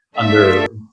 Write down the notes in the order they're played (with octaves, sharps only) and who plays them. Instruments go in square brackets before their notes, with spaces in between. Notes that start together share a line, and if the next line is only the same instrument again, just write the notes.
[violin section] A3 D4 F4 A4 E5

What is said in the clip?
under